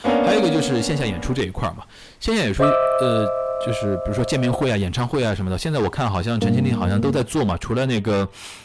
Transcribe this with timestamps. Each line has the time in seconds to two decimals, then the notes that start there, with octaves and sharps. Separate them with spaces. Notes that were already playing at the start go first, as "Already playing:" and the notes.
0.04 A#3 B3 C#4 D4 A#4
2.60 C5 D#5 E5 D6 E6
6.42 G2 A#3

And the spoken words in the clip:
还有一个就是线下演出这一块嘛，线下演出呃就是比如说见面会啊、演唱会啊什么的。现在我看好像陈情令好像都在做嘛，除了那个